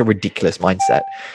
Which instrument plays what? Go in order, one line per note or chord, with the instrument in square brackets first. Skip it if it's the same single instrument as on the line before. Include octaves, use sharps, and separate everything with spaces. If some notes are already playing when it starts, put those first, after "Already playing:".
[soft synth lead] G5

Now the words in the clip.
a ridiculous mindset.